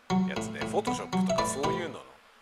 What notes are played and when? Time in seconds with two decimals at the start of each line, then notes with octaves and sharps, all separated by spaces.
0.10 F#3
0.37 A2
0.62 A2
0.87 B3
1.13 F#3
1.30 E5
1.38 A2 B4 D5
1.64 A2 G4 B4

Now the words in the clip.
やつでフォトショップとかそういうのの